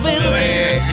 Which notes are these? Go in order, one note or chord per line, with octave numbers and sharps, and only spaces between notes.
E3 E5
A3 C5
F2
C5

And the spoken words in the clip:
verde. Güey.